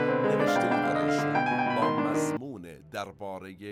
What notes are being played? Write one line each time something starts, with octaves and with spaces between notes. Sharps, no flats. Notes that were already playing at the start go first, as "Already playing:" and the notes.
Already playing: B2 D3 B4
C4
G#3
D4 D5
F5
B2 G5
D4 G5
D3 F5
D#5
D3
F5
D3
B2 G5
G#5
B2
G5
B2 B5
D#3 C6
D4
D#3